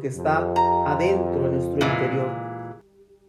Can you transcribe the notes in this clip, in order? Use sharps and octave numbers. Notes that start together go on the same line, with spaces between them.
F2
A#5
A#2 E3 G#3